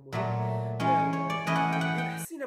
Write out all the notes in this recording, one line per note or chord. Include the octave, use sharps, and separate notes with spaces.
A#2 F#3 A3
E3 G#3 C#4
C#5
D5
E3 A3 C#4 E4 D#5
F#5
G5
F#5
G5